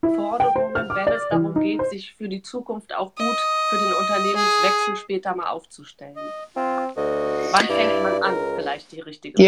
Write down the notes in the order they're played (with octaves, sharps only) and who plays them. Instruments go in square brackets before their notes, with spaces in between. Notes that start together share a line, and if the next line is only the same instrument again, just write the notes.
[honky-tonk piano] E4
G5
C5
F6
D6
D5
E3
D#4
C5
[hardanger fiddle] D#5
G#4
[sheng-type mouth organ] D#5
[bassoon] C4 [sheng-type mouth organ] F4
[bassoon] D2 [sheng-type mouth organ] F#4 D#5
[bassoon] G2 [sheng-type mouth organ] E4 D5
[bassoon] C#2 [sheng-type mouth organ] A#4